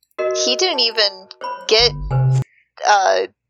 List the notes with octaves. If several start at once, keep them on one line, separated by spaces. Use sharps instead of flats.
F#4 A#4 D#5
A5
C5 C#5 B5
G1
C3 B4 C5 G#5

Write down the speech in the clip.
he didn't even get uh